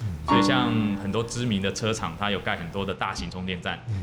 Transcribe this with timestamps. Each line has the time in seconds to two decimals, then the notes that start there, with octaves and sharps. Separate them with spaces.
0.28 G2 D4 A#5 C#6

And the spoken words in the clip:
所以像很多知名的车厂，它有盖很多的大型充电站，